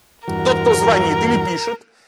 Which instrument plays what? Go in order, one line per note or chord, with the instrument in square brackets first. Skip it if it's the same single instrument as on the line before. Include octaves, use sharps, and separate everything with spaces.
[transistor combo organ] E2 G2 F#4 [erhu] A#4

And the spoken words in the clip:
Тот, кто звонит или пишет,